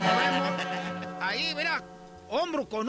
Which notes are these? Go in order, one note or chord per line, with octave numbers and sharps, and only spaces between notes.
D3 F3 F#3